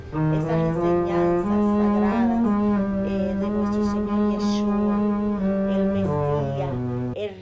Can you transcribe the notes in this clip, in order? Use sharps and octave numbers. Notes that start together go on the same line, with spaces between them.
D#3
E3
F3
F3
G#3
A#3
G#3
G3
G#3
G#3
G#3
G3
D3
C#3
B2